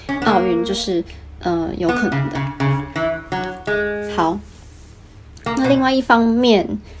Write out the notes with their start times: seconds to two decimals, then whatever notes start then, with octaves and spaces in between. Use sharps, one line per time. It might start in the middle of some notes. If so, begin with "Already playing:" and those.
0.09 C#4
0.22 B3
0.27 A#3
1.89 B3
2.12 C#3
2.35 C#3
2.60 C#3
2.96 E3
3.32 F#3
3.67 G#3
5.46 A#3
5.64 B2